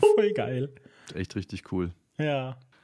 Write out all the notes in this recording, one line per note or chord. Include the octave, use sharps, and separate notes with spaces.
G#4 A4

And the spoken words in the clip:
Voll geil. Echt richtig cool. Ja.